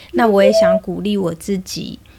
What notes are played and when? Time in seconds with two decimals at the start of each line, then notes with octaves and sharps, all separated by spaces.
0.13 F4
0.23 A4
0.32 G4
0.42 C5
0.52 E5